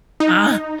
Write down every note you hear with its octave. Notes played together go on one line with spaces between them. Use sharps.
D#4